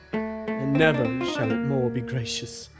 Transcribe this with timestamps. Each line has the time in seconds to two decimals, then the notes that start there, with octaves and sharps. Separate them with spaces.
0.14 A3
0.48 A3
0.75 C4
0.82 A#3
0.94 D4
1.05 C4
1.21 F4
1.28 D#4
1.35 D4
1.43 C4
1.50 A#3